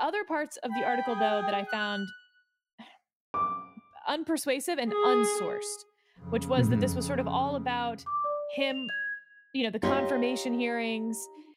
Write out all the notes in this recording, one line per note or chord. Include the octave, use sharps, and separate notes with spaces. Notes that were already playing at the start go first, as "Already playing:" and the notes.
G5 B5
G#4
F#6
D6
G#4
F2 C#3
D6
D5
D5
F7
G#6
D#4 F4 G4 C#5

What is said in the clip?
other parts of the article though that I found unpersuasive and unsourced, which was that this Mhm. was sort of all about him, you know, the confirmation hearings